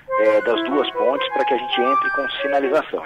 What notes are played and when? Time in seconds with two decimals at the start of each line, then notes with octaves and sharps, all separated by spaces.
0.08 C5
0.39 F#6
0.53 E4
0.70 F#4
0.93 B4
1.14 C5
1.29 G#5
1.69 G4
1.83 D6
2.02 G6
2.38 C#5
2.63 F#4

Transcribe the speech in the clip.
é, das duas pontes para que a gente entre com sinalização.